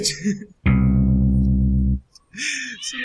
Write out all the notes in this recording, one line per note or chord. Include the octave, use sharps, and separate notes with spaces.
C2 B2